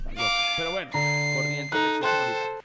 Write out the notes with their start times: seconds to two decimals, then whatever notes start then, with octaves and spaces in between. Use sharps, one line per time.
0.18 F5 D6
0.94 D3 A#5 C7
1.72 D#4 A4 F#6
2.03 A4 C5 G5 C6 F#6